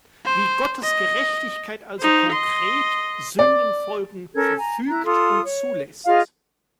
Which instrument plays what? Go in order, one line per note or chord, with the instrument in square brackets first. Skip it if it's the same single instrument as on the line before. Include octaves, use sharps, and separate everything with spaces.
[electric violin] C5
D#5
[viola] D#4 C5
D#5 C6
[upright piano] D5
[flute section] C#4 A4 A#4 G#6
G#5 A#5
E4 A#5 F#6
F4 A4 C6 D#6
C#5
F4 G#4 D#5 F5